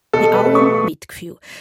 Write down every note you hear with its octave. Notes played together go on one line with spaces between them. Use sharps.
B2 A4
B4
A3
C#6